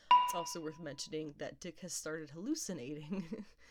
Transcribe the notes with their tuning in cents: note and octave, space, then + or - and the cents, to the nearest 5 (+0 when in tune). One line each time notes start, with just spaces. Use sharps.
B5 +0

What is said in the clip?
it's also worth mentioning that Dick has started hallucinating.